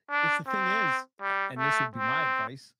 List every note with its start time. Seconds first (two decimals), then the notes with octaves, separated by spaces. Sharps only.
0.10 D4
0.47 C4
1.21 G3
1.58 A3
1.95 C4